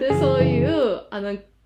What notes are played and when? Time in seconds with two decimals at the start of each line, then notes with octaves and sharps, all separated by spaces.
0.10 F#2 C#3 E3 G#4
0.39 F#2 C#3 E3